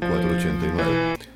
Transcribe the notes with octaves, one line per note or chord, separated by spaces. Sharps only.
F3
E3